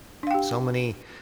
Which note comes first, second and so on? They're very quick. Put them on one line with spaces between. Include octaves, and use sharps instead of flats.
D4 F5 G5 G4